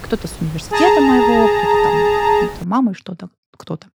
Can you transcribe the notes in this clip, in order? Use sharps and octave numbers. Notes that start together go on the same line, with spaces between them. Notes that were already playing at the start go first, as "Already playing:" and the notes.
G#4 A5 A#5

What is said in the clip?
Кто-то с университета моего, кто-то там, вот, и что-то, кто-то.